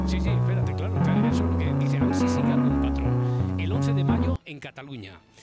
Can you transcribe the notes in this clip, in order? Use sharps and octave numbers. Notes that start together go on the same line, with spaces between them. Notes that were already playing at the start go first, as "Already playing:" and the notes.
Already playing: C#2 F#3
B2
F#2
C#3 F3
F#3
G#3
A#3
F2 B3
C#3
F#2 B3
C#4
B3
C#3
A#3
B3
C#2 C#4
B2
F#2
C#3
F2 A#3
B3